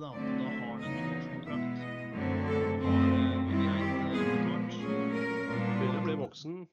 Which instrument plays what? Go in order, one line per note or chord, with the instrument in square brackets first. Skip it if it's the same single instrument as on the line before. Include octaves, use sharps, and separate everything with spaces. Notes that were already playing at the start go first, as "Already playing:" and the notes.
[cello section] D3 F#3 A3 C4 D5
E5
E2 C#3 F#3 B3 D#4 D#5
B2 G#3 B3 E4 E5
D#5
F#2 D3 F#3 A3 C4
A4
F#2 D3 F3 A3 C4
F#2 D#3 G3 C4 E4
G4
A#2 F3 G#3 B3 G#4
A#2 F#3 A3 C#4 G#4
A#4
A#2 G3 B3 D4 F4